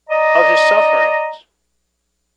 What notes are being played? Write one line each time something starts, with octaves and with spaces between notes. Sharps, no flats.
D5 D#5 A#5